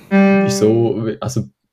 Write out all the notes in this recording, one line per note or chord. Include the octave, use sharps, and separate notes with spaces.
G3